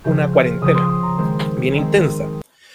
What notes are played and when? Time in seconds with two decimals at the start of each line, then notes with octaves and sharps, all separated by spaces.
0.04 C#3 F3 C4 G6
0.33 F6
0.61 C#3 F3 C4 D#6
0.75 C6
0.89 C6
1.03 A#5
1.17 D#3 G#3 C4 C5
1.74 D#3 G#3 C4